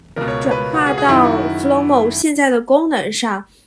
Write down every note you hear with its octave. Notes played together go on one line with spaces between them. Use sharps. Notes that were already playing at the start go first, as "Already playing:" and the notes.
C#2 B2 A#4
C#5
B4
F#4
G#4
G#4
F#4
F#2 D#3 E4
F#4